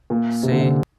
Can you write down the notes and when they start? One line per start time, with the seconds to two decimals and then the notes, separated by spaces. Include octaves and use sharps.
0.10 A#2
0.43 C3
0.52 D3
0.60 C3